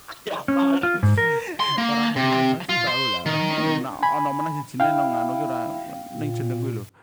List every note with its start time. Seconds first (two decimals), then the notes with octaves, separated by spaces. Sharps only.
0.48 C#4
0.83 F4
1.03 G#2
1.18 A#4
1.60 C6
1.78 A#3
2.16 C3
2.69 F4
2.87 C5
3.26 D#3
4.03 G#5 B5
4.80 E4 F5 G5
6.15 A#2